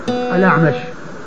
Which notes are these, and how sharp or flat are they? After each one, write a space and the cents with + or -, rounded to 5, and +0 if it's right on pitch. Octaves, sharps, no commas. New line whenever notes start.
B3 +0